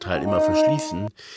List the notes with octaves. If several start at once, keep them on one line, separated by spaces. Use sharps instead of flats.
F4
F#4
C#4
A3
D#4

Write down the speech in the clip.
Teil immer verschließen,